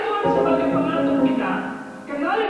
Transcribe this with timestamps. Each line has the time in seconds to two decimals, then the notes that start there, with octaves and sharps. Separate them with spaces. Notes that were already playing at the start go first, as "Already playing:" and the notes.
0.23 D#2 C#3 F3 C4 A#4 C#5
0.35 G#4 C5
0.47 C4 D#4
0.59 C#4
0.71 C#2 C3 F3 G#3 C4
0.95 C#4
1.07 C#4
1.19 D#3 G#3 C4 D#4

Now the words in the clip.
Tuhan sebagai pengatur kita. Kenali